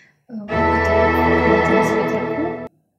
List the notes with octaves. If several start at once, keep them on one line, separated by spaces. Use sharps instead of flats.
E2 B2 E3 A4 E5